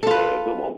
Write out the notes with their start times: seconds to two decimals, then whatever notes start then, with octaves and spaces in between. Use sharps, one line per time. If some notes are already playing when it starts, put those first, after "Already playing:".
0.03 A4
0.07 F4
0.11 B4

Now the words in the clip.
fait demande.